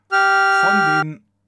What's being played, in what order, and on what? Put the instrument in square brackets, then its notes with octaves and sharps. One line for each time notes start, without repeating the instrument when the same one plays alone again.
[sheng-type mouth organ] G4 F6